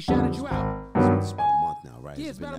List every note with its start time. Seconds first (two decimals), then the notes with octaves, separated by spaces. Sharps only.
0.08 F2 D3 G3 B3
0.51 G#1
0.95 G2 D#3 F#3 B3
1.38 G#5